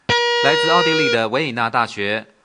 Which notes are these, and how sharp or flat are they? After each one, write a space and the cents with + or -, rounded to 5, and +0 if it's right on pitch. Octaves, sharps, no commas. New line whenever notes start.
A#4 +40